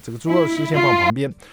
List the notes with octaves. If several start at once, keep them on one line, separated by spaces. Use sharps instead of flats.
E4
F4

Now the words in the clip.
这个猪肉丝先放旁边。